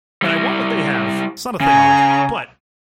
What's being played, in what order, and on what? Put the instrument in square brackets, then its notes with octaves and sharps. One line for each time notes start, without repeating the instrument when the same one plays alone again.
[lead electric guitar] G3 E4
[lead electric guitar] C#3 [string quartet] G#5 A#5